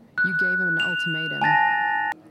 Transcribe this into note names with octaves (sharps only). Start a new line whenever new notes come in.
F#6
F7
G#5 A5 A6 A#6